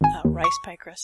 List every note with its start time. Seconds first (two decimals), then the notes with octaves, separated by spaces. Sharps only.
0.01 G#1 G#5
0.25 D#2
0.44 C#6